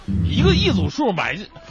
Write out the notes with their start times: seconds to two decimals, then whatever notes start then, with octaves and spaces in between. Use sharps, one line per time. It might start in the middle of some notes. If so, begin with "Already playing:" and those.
0.08 E2 G2
0.38 D2 C#3 F3 F#3
0.54 G2
0.69 F#2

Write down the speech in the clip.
一个一组数买？